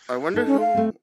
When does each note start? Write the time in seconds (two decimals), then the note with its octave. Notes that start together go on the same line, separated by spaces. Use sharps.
0.34 D#4 A4
0.46 C#4
0.60 F5
0.74 A3 C4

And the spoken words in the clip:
I wonder who